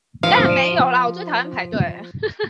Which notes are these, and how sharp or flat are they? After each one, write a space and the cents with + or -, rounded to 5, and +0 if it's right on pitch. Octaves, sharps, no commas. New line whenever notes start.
F3 +0 F5 +0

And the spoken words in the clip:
当然没有啦，我最讨厌排队，